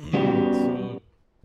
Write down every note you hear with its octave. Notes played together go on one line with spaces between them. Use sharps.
G3 B3 C#4 F#4 G4